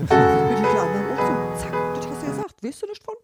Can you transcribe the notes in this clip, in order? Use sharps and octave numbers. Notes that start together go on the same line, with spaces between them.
F#2 C#3 G#3 F#4 A4
G#4 B4
E2 B2 F#3 G#4 B4
G#4 B4
C#3 G#3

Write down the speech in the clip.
für die der anderen auch so, zack, das hast du gesagt, weißt du nicht von?